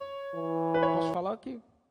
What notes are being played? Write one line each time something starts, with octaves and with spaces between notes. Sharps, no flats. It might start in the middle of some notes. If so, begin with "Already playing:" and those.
Already playing: C#5
E3
B4
C#5